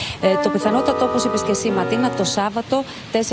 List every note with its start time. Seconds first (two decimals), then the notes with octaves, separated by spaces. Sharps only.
0.22 D4
0.61 F2 G4 A4 B4 D#5
1.67 B2 B3 C#4 A#4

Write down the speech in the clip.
Ε, το πιθανότατο, όπως είπες και εσύ, Ματίνα, το Σάββατο 4